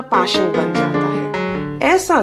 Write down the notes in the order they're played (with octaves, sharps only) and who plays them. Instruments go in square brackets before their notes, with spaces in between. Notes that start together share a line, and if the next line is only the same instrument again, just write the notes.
[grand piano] G#3 B3
G#3 D#4
F3 B3
D3 A#3
G#3 D4
G#3
F#3
D3